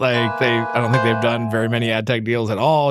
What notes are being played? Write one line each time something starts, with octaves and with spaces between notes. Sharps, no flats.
A#3 B4 E5 G#5 B5 C6
C5 E5 F#5